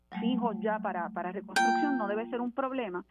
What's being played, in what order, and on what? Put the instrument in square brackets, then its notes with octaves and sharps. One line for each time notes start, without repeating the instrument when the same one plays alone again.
[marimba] F#3 G3 A3
[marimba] A#3 F4 [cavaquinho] G5